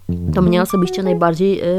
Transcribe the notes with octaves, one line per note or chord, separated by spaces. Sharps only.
F2
D#2
A3
D6
F#4
G#4